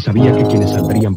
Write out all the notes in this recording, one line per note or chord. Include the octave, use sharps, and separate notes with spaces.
G#1 G#2 G#3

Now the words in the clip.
sabía que quienes saldrían